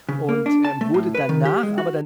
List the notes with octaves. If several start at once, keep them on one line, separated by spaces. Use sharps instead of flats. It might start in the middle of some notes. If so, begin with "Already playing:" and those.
C#3
A#3
D4
A5
A3
A2
B4
D#3
G4
G#3
F#4